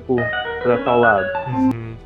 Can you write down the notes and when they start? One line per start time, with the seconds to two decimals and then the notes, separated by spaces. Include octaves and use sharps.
0.18 D#5
0.33 F#5
0.45 A#4
0.61 B4
0.74 C#4
0.86 E5
1.03 F#6
1.18 C#5
1.35 A5
1.53 C4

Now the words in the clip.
por para tal lado. Uhum.